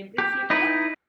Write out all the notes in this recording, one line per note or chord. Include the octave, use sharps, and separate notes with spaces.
G4
D#4 E4 B4